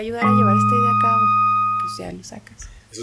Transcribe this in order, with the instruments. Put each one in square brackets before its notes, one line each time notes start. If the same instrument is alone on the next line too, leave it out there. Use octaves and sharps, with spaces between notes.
[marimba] A2 G#3 [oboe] D#6